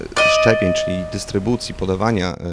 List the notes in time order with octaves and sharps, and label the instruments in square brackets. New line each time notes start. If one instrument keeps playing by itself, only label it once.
[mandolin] D5 D#5